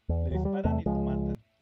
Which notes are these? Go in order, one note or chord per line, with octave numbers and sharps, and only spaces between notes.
E2
D#2 F#3
G3
E2 C3 A3
C#2 F3 G#3